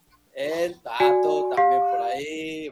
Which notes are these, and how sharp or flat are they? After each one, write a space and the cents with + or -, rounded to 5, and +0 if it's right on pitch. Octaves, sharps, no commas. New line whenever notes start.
F#4 +0 D5 +0 G#5 +0
G4 +10 F5 +25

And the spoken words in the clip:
El Tato también por ahí.